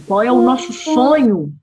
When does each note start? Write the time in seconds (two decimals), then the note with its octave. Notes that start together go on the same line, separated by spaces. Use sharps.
0.30 F4
0.87 D#4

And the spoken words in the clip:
Qual é o nosso sonho?